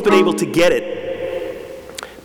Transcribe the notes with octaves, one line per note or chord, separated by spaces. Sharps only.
G#3 D#4 F4 A#4 G#5 C#6